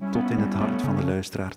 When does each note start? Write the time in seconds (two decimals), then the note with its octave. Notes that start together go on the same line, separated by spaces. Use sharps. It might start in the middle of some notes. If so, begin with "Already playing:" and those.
Already playing: G3 C#4 E4
0.15 B3
0.38 G3
0.60 A3 B3 C#4
0.83 C#3